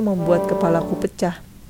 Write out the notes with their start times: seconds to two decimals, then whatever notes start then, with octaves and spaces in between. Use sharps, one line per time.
0.18 G2 F#3 G3 A3 D4